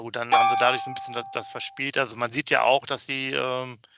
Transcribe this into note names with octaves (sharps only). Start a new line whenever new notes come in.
G5 G#5 C#6 D6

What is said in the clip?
gut, dann haben sie dadurch so ein bisschen das, das verspielt. Also man sieht ja auch, dass sie ähm,